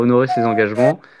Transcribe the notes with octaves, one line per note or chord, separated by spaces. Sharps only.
F#5
F5
D#5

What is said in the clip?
honoré ses engagements,